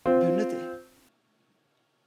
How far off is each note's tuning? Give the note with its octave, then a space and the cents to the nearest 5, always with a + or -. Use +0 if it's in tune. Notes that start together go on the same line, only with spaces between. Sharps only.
C4 -10 F4 +0